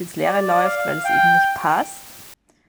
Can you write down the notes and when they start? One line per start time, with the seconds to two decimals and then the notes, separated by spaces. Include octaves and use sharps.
0.24 D5
0.64 F5
1.05 G5